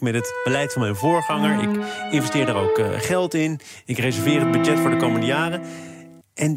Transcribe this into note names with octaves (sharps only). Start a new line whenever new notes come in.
B4
A5
G#3
F#5
D#4
A4
E3 C4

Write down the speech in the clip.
met het beleid van mijn voorganger. Ik investeer daar ook uh, geld in. Ik reserveer het budget voor de komende jaren. En